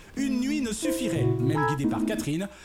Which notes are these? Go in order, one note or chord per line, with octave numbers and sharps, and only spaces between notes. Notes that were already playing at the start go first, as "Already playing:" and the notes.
A3
E4 C5
A#2 C#3 E4 F#4
A4 G#5 A#5 B5 E6 G#6
A3 B3 D#4 E4